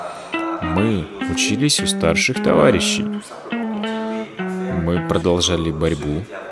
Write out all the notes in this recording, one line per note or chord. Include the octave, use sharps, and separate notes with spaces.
E4
D#4
D4
C4
G3
G#3
A#3
A3
G#3
A3
F#3
E3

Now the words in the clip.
Мы учились у старших товарищей. Мы продолжали борьбу,